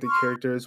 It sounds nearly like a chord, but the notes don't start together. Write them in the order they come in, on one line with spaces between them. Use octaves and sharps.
C#6 F6 C6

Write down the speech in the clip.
the characters.